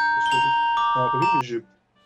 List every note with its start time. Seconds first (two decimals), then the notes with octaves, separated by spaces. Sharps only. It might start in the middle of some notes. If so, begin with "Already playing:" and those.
Already playing: A#5 G6
0.26 G7
0.32 A#5 F7
0.77 D6
1.22 A#5 E7